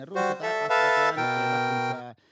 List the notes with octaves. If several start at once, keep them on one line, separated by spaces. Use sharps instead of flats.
G3 F#4 C5
A4 E5
A4 B4 E5 F5 A5
B2 A#4 G5